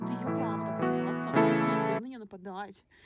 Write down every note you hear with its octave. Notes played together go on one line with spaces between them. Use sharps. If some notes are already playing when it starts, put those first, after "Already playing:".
Already playing: B2 F#3 A3 E4
A2 E3 A3 E4
E3 B3 F#4
C#3 E3 A3 E4 A4